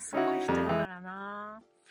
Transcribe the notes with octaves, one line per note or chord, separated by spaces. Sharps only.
C#4 D#4 E4 F#4
F2 G3
E3 G#3